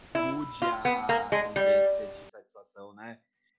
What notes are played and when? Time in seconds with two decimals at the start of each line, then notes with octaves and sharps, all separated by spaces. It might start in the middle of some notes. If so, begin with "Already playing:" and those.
0.15 E4
0.62 F4
0.85 B3
1.09 A#3
1.32 G#3
1.56 G3